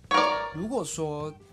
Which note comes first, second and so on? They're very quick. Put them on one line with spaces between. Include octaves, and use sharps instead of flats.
C#5 A#4 D5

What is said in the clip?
如果说